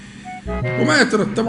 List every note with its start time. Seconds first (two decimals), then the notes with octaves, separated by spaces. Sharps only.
0.24 F#5
0.46 B1 G#4 E5
0.62 B2 C5 D#5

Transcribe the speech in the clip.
وما يترتب